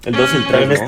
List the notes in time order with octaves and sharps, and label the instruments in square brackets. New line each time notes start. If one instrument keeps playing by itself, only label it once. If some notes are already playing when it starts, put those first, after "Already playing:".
[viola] C#4